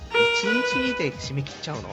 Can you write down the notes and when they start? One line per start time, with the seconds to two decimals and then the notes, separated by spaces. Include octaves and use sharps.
0.12 A#4
0.47 B4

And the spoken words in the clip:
1日で締め切っちゃうの？